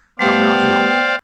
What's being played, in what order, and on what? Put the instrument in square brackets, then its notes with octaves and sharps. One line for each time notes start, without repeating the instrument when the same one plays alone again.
[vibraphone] G3 A3 G4 [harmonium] B3 [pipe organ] C5 D5 F5 [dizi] G5